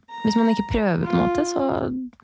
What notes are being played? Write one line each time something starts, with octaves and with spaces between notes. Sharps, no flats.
A#5
F4